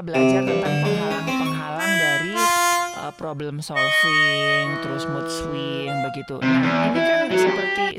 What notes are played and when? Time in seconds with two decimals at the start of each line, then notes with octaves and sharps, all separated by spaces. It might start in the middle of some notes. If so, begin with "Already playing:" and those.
0.15 C3
0.47 G2
0.65 D3
0.85 G#3
1.11 C#4
1.27 C4
1.46 C#6
1.79 E4
2.35 F4
3.76 D#5 C#6
4.64 E3
5.87 F5
6.42 C3
6.63 E2
6.96 E4
7.31 F#3
7.47 G4